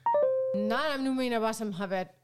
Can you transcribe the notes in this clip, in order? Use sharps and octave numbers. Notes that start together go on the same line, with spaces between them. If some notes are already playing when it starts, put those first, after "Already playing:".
A#5
D5
C5